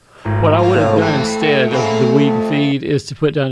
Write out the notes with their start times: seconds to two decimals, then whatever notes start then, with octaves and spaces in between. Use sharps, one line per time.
0.25 G#1 A2 A#5
0.58 A#3 F4
0.98 A2 E3 A3 C4
1.41 B2 G5 C#7 D7
1.71 C#3 A3 A#3 C4
2.20 F2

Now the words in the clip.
What I would have done instead of the weed and feed is to put down